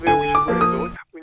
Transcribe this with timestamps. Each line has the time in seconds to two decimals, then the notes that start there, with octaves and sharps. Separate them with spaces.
0.07 D3 G#5
0.35 D6
0.48 F3 A#3
0.61 D#6